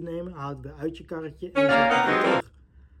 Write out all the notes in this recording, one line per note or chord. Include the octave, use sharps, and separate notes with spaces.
C#4
D#2 A#3 C#4 D5 F5
A#3 C4 D#4 A#4 B4 F#5
F#3 G#3 B3 C4 D#4 G4
E3 F3 G3 A#3 C4 A#4